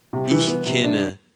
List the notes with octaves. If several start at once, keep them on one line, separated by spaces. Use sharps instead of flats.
C3
E3
B3
C3
D4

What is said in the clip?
Ich kenne